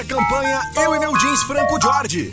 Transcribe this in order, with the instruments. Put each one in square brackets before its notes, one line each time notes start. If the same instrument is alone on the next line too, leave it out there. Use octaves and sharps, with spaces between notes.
[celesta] G#5 A#5 E6 B6 C#7
A5 G6
D5 D#5 A5 D6
C6 C#6 D#6 F#6 G#6 D#7
D5 D#5 F5 C#6 A#6
F#5 G#5 C6 C#6 E6 F6